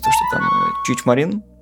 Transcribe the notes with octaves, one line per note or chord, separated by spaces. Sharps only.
A5
A#5
B5
F#6
C#6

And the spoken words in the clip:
то, что там э, Чич Марин